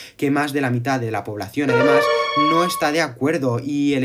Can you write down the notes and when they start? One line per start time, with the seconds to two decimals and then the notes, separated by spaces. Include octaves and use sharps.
1.69 A#4
1.80 D5
1.92 D5
2.03 C#6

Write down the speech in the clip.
que más de la mitad de la población además no está de acuerdo y el